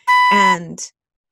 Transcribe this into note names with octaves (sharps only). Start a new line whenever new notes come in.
B5